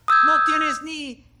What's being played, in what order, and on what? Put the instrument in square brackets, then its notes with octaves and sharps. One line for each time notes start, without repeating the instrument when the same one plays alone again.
[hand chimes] D#6 E6 G6 G#6